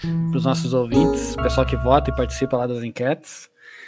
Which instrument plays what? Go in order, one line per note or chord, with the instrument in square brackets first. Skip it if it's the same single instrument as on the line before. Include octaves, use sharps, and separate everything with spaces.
[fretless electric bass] E3
[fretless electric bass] G#1 A#2 B3 [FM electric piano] C#4 G#4 A#4
[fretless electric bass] C2 B2 [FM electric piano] E5 C#6 F6